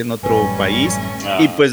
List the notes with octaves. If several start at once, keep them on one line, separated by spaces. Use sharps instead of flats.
A1 F#2 G3 A3 C#4 B4 G#5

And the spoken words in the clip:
en otro país y Ah, pues